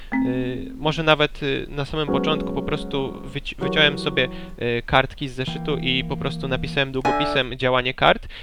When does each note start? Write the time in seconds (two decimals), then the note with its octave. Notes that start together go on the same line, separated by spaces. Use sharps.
0.12 A3 C4
2.07 F#3 G#3 B3 C#4 C5
3.61 E3 F#3 F#4 G4 A#4 C#5
5.47 E3 A#3 G5
7.05 D3 E5 G#5